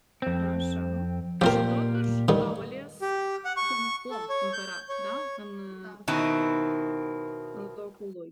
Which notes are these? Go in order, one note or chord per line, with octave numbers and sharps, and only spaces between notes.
F2 C4
A#2 F3 C4 F4 G4 A#4
G2 D#3
G4
F#5
C#6
A4
C#5
G6
C#5
B2 D#3 C4 E4